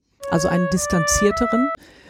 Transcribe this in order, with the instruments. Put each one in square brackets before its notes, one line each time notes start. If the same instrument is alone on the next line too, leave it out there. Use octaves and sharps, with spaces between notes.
[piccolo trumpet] C#5
D5
E5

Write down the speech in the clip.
Also einen distanzierteren